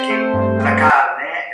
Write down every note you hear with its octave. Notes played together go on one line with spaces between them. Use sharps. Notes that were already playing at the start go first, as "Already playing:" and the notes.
Already playing: C4 C5
A3
G2
G2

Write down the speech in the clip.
che la carne,